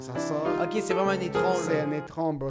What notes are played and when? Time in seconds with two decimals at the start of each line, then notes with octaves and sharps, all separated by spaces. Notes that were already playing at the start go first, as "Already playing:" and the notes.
Already playing: C3
0.15 E3 D4 E4
0.45 G3 D#4 F4
0.75 G3
0.90 G4 A4
1.05 C#2
1.35 F3 G#4 A#4
1.65 F3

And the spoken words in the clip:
Ça sort. Ok, c'est vraiment un étron, C'est là. un étron, bro.